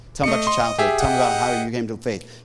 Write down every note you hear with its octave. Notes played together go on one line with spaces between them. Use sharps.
A3 D#5 C#7
C6
G4 G#4 E5
D#5 F#5 G5